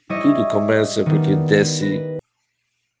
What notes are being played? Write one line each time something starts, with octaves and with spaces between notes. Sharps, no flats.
G3 E4 C#5 D#5
D#3 G3 B3
B4 A#6